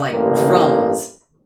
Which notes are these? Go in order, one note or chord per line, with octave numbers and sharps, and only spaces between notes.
A1 G2 A#3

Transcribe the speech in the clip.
like drums